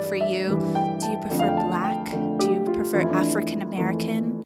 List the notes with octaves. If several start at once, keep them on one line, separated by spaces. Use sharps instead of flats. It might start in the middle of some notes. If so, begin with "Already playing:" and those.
Already playing: G2 E3 G3 D5
E5
G2 E3 G3
G5
A5
F2 D3 A3
F5
G5
A5
G5
F2 D3 A3
G4
F4
F2 E3 A3 F4
E4
D4
E4
F2 E3 A3